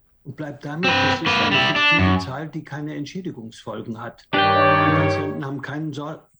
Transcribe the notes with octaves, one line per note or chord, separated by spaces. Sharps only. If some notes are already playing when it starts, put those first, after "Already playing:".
C4 B4
A#3 B4
G3 E4
D4
F#2
G2 D#3 D4 G4 B4 C#5 D5 G5